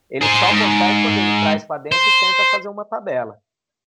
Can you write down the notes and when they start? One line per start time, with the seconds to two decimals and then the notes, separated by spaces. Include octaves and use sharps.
0.21 G#4 C5
0.51 G#2
1.92 C5